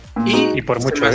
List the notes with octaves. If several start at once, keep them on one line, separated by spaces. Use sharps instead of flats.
A#2
G#3 D#4 F#4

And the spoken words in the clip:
Y, Y por se mucho, me ¿eh?